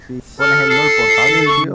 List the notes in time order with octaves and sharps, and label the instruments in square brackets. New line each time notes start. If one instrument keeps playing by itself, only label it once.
[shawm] A4 [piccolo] F6
[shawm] A4 [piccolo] C7
[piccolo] C#6